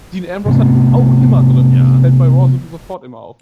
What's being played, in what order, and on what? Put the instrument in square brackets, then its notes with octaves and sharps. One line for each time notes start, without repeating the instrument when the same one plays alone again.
[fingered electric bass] C3 F3 A3 B3